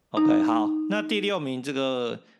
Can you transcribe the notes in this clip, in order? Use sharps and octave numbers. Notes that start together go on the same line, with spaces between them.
D#4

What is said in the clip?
OK，好，那第六名这个